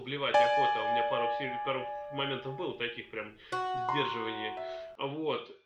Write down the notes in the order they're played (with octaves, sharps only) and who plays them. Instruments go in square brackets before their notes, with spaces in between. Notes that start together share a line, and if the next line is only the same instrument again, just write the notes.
[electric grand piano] D5 G#5
[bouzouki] F#4
[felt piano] A#5 C6
E5